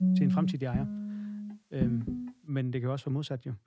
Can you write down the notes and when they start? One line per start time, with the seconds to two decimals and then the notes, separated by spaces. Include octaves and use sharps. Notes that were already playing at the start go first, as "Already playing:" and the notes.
Already playing: F#3
0.74 G#3
1.81 A#3
2.07 B3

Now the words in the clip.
til en fremtidig ejer. Øhm, men det kan også være modsat jo.